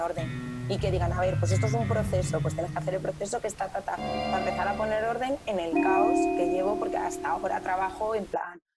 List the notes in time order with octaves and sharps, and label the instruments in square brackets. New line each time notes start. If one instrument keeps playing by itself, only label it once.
[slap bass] B2
D1
G#2
C3
G2
F#1
D#3
[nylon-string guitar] D2 [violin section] G4 F5
[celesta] D4 E4 F#4 F5 D#7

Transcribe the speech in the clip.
orden y que digan, a ver, pues esto es un proceso, pues tienes que hacer el proceso que está, ta, ta, para empezar a poner orden en el caos que llevo, porque hasta ahora trabajo en plan,